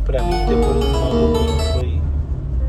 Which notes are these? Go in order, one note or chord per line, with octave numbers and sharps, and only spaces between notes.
F3
F#5
D#2
G#4
C#4
E4
D#2
A4
C#5
E5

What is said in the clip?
para mim depois do final do domingo foi